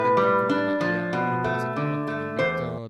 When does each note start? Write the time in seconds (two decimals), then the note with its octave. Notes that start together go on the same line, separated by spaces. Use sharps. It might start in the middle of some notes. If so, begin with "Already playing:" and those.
Already playing: A2 B4
0.17 G3
0.49 D4
0.81 F3
1.13 B2
1.44 A3
1.76 D3
2.08 A3
2.39 E2 C5